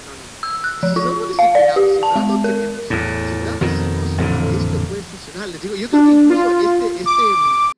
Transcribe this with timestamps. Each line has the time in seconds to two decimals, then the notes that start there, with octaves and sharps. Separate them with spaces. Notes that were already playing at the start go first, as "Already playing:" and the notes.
0.43 E6
0.64 F#6
0.83 F3
0.96 F4
1.39 F5
1.55 D5
1.76 G4
2.03 A5
2.16 G#3
2.44 A#4
2.90 E2 A2
3.61 F2 B2 D#3
4.18 A1 F2 A#2 D3
5.93 D4
6.30 F4
7.06 D6